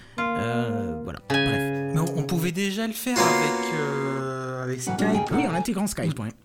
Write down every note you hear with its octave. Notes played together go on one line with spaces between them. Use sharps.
A#3 F4
C#3 G#5
A#3 B3 C#4 F4 F#4
A2 C#3 E3 F#3 B4 F#5
A#2 F3 G3 C#4 D4 F#4
D#2 C#3 G#4 G5
A3 A#3 C#4 D#4 A4 F#5
C3 G#5